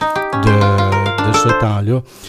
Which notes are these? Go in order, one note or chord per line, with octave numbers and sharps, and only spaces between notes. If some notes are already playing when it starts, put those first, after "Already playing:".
D#4
G4
C#4
C5
F4
F4
A#4
F5
D4
A4
C5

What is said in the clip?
de, de ce temps-là.